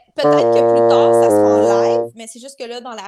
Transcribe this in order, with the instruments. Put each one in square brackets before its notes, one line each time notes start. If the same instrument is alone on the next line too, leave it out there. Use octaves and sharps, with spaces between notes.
[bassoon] D3
A#2
G#2
A#2